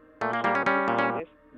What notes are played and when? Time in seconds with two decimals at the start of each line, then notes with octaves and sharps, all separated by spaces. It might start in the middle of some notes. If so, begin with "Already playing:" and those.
0.21 A#2 A3
0.33 A#3
0.44 G3 A#3
0.55 C#4
0.66 G3 C#4
0.88 A#2
0.99 C#4